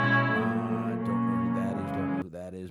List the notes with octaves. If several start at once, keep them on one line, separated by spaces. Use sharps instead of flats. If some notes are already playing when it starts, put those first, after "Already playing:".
Already playing: B2 G#3 C#4 E4
A#2 F#3 A3
B2 F#3 A#3 C#4
F#2 C#3 E3 G#3 C#4